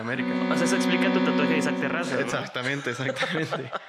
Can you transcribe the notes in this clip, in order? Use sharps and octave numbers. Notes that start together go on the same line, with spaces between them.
F#3 B3 C4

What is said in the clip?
América. O sea, eso explica tu tatuaje de Isaac Terraza, ¿no? Exactamente, exactamente.